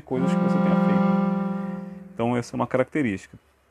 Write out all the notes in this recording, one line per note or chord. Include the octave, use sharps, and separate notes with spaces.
F3 G3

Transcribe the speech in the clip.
coisas que você tenha feito. Então essa é uma característica.